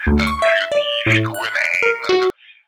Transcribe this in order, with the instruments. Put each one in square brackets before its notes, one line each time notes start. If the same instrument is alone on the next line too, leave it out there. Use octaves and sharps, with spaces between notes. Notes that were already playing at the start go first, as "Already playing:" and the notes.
[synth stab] D2
C#6
E5
D5
A2
F#6
A#4
F#4